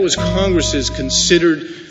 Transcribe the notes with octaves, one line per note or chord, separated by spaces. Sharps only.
A#1 G#2 F3 D#5 B5